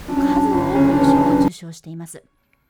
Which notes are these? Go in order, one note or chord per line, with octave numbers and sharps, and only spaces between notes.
F#2 D4
C#4
D4
F#2
G1
F#1 C#4
D4
E3 C#4
D4
F#2
D4